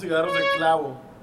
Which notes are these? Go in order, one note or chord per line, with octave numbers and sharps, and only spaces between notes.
C#5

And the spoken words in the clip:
cigarros de clavo.